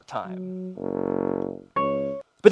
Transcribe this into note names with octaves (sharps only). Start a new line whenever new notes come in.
F#3
F#1
C#2 C#5